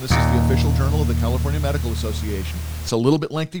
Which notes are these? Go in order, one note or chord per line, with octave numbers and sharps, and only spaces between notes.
D#2 A#2